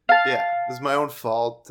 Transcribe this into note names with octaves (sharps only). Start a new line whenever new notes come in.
F5 A5